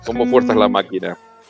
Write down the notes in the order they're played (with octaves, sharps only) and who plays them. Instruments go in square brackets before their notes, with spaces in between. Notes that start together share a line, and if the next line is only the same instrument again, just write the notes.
[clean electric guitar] B3